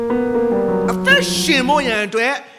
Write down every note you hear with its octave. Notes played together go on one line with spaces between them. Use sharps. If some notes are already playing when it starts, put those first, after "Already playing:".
Already playing: A#3
B3
A#3
G3
F#3
F#3
F3
F#3